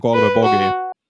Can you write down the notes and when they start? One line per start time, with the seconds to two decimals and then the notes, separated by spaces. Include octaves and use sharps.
0.14 B4
0.43 F#4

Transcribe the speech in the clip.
kolme bogia.